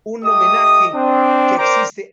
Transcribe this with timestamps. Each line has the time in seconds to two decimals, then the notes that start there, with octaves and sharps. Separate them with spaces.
0.24 A3 G4 D#5 D#6
0.95 C4 D4
1.57 A#4 C5 D5 G5 A#5 D6